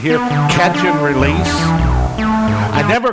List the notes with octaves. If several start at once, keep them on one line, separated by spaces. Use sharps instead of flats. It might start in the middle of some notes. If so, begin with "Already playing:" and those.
B3
D3
F3
D4
E2
D4
E3
B1
A3
G#2
G#3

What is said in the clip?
here catch and release. I never